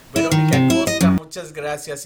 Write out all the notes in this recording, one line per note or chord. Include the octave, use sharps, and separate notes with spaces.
E4
D#3
C3
E4
D#5
F#2